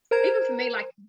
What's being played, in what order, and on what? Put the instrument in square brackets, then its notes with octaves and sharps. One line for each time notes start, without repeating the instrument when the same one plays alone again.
[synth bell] A#4 C5 A#5 G#6